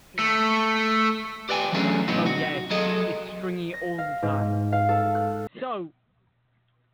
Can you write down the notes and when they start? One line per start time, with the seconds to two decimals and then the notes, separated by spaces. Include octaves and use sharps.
0.19 A3
1.49 G4 B4 D5 G5 G#5
1.72 E3 F#3 A3 C#4 D4 G#4
2.08 A2 C3 F#3 B3 D#4
2.26 F#4
2.70 F#3 G#4 A4 D#5
3.74 A#6
3.98 F5
4.23 G#2
4.72 F5
4.89 A4
5.15 F#6